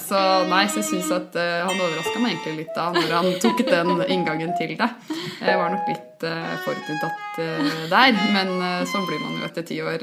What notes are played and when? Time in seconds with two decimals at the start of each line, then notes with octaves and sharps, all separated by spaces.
0.18 D#4
1.68 A#5 D6 C7 E7 G7
2.05 A4 F7
2.67 E5
3.02 A#4
3.20 C#5
3.45 B5
3.61 C5
3.84 B5
3.98 C#5
4.10 G#5
4.47 F5
5.48 B4 D#5 G#5
6.40 F#4
6.82 G#5
7.16 G#4
7.47 D#5
8.14 G#4 F5
8.48 C#6
8.87 C6